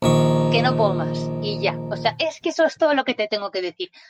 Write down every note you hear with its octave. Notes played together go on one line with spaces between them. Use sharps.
A#1 D#3 C#6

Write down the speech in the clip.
que no puedo más. Y ya. O sea, es que eso es todo lo que te tengo que decir.